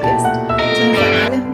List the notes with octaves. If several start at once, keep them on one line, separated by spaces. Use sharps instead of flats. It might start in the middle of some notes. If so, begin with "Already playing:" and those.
A#2 E4 G4
F2 A#4 D#5 D7
G3 B3 D7
E3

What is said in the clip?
ist, sondern vor allem,